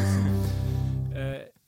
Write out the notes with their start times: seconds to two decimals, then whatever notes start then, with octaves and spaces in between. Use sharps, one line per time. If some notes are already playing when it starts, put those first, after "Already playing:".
Already playing: G2 G3
0.14 C2 C3